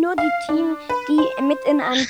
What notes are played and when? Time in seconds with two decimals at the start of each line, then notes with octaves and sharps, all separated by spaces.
0.18 F5
0.49 D4
0.89 B4
1.18 C5